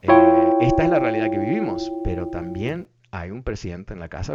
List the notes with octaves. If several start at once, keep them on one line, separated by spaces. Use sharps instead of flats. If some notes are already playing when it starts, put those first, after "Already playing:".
E4 F4 C#5 G5